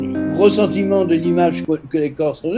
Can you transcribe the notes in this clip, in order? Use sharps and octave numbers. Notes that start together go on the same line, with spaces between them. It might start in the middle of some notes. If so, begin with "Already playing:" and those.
Already playing: G2 G3 C4
D#4
F2 F3 C4